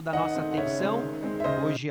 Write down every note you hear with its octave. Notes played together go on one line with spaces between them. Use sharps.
D#3 D#5 F#5
A3 C4
F#5
C#3 C#5 E5
G#3 C4
D#3
G#3 C4
E5
C#3 C5 D#5